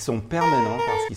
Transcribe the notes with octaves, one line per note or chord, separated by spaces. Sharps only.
A#4
A#4
A4